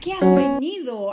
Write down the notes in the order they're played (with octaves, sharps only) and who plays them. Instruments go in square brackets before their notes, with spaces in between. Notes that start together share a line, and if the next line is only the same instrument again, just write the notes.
[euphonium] F#3 [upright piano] C#4
[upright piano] C#4